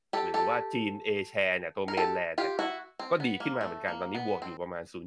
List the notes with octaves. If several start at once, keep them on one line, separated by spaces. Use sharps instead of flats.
G4 A4
G4 A4
A#4
G4 A4
F4 G4
E4 F#4
C4
B3
A#3
A3
A#3
B3
C4